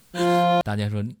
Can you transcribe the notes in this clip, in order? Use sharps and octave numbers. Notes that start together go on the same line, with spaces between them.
F3 F4